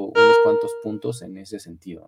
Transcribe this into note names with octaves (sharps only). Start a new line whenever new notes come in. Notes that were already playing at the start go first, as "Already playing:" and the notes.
A#4